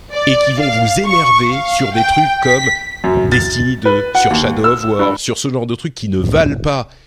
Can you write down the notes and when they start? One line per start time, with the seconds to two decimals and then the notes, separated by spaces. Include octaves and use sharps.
0.13 D5
0.60 F5
1.06 C#6
1.49 F5
1.95 G5
2.44 B6
3.04 F#2
3.32 A6
3.85 B4
4.15 F#5
4.30 D#2
4.64 E6
4.99 G2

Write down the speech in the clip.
Et qui vont vous énerver sur des trucs comme Destiny 2, sur Shadow of War, sur ce genre de trucs qui ne valent pas